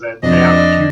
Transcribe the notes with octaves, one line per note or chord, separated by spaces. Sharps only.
F2 D4 D5 D#5